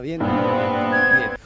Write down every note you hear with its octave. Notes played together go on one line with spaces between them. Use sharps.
G2 A#2 B3 C4
G#6